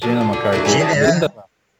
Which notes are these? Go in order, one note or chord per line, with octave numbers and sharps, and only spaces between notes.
D3 F3 F#3
F4
D3
F#3 A3 A#3 E4
E3 F#3 E4 A#5
G#4 D5 G5 A5